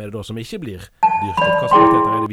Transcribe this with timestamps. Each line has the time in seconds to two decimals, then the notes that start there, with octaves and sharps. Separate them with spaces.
1.03 A5
1.37 D5 B5
1.71 E4 G#4 G5 C6